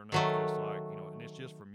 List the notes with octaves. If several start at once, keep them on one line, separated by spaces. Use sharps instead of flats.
D#3 F#3 A3